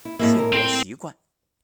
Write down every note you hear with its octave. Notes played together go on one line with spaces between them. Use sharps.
E4
A2 G#3 A#3 C4 E4
A#4
C4 G5